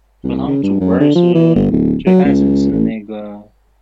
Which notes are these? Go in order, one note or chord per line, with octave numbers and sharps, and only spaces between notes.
C2
C#3
G2
F#2
D3
F3
E3
G1
D1
F#3
C#2
A1